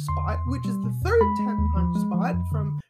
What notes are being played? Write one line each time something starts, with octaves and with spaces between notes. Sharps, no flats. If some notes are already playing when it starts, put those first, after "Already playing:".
Already playing: D3
E2 C6
E2
B2
G3
B2
E2
G#3 B5
G#3
D#2
F3
G#3
F3
F2
D3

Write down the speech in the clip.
spot, which is the third 10 punch spot from